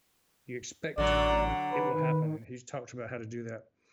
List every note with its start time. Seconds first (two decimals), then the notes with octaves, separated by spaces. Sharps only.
0.98 A1 D3 F#3 D5
1.73 D#3 B4